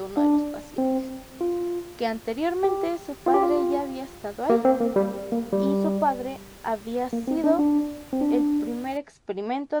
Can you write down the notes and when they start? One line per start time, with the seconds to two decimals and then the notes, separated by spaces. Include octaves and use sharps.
0.17 D4
0.78 C4
1.41 F4
2.64 G4
3.26 F4
3.34 G4
3.43 F4
4.50 A#3
4.65 C4
4.81 A#3
4.96 G3
5.32 A#3
5.53 G3
7.13 A#3
7.27 C4
7.44 D4
7.59 D4
8.13 C4
8.21 D4